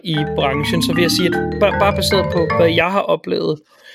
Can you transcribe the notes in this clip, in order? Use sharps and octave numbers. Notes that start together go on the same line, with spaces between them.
D#2 D#3 G3 A4
A4
A4
A2 A3
A#3
C4
A#2 G3 D4
D#4
F4
D#2 D#3 G3 A4
A#4
F2 D3 G3 C5
D5
G2 D#3 A3 D5
C5
A4
A#4
A2 F3 A3 D5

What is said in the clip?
i branchen, så vil jeg sige, at bare, bare baseret på, hvad jeg har oplevet,